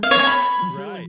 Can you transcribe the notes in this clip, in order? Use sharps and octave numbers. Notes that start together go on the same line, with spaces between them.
F5
C#5
G#5
B5